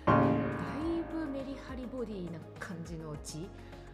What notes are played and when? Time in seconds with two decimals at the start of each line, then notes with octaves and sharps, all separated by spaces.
0.07 A1 D#2 C#3 C#4 C6 C#6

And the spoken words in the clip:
あのだいぶメリハリボディな感じの字